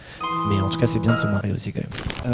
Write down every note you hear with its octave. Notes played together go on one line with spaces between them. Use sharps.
E3 C6 D#6
D#5 E6 F6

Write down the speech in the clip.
mais en tout cas c'est bien de se marier aussi quand même.